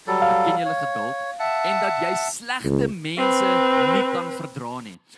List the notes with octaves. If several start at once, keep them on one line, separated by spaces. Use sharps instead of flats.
F#3 G3 A4
F5
C#5
E5 F#5 A5
C#2
C4 B4